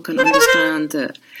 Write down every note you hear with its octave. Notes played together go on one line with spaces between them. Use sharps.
C5
A5
C#5
A#4
C5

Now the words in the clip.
can understand that